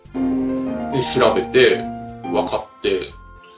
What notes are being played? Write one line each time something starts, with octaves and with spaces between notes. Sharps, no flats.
F2 C3 D#3 C4 F4
G4
C5
D#2 D#3 A#3 D#5
F5
A#5
G5
A#2 A#3 A#5
G5
A#2 A#3 F5
C3 F3 G5